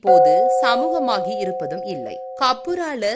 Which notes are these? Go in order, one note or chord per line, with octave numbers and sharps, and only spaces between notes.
C5 F#5